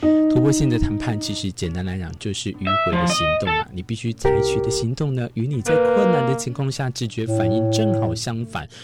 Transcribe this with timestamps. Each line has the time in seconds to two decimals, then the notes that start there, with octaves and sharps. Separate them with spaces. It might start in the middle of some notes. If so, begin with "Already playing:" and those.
0.03 D#4
2.67 E5
2.92 F3
3.10 D#5
3.47 A4
4.24 C2 G4 A#4
5.67 A#3 B4
7.24 A2